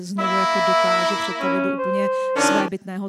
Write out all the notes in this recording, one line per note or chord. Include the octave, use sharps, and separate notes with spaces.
A#3 E4 E5
C#4
C5
D#3 F3 C#4 D4